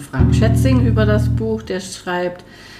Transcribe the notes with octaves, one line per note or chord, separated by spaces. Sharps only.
D#2 A#2 C#3 F#3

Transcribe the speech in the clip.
Frank Schätzing über das Buch, der schreibt,